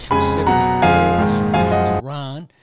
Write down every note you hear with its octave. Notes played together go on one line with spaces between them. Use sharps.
F2 C#3 G#3 G#5 B5
B2 F#3 F#5 A#5
F2 F3 G#3 F5 G#5
G#2 D#3 G#3
F#2 F3 G#3 F5 G#5
D#5 F#5